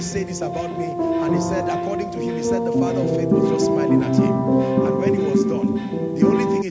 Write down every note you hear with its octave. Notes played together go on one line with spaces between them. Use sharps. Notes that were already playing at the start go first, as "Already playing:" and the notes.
Already playing: F3
F3
F4
F4
E4
F3
F4
F4
A#3
A#3
C3
E3
G3
E4
C3
G3
C4
G3
G3
G3
G3
E3
G3